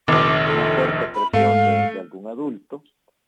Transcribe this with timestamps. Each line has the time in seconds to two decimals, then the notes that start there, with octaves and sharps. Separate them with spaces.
0.08 F1 A#1 D#3 D6
0.47 A4
1.15 B5
1.33 G#2 A3 F5